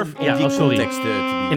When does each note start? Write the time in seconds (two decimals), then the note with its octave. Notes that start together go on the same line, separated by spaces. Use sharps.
0.16 C#4
0.80 C4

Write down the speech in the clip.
om ja, die oh, context te, te bieden.